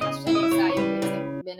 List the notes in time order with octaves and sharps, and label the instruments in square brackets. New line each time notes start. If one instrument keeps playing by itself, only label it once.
[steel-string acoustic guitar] C#3 [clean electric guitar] D#5
[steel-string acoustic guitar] E4 [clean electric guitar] E5
[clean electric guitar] D#5
E5
[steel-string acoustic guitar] C#3 [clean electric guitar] C#5
[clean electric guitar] C#5
[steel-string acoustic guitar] G3 [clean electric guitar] B4
[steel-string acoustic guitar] C#3